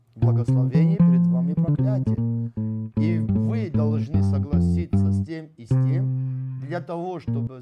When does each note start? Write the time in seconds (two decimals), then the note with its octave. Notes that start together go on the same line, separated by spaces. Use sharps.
0.22 A#2
0.48 C3
0.74 E3
0.99 F3
1.57 E3
1.68 D3
1.79 C3
2.07 A2
2.18 A#2
2.57 A2
2.97 A2
3.29 G2
3.35 A2
3.74 A2
4.14 G2
4.53 F2
4.93 G2
5.71 C3
7.27 A#2